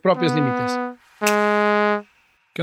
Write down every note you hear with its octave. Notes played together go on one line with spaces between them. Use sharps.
B3
G#3